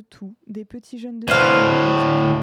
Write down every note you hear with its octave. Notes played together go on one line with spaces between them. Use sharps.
D2 A2 B4 C5 F5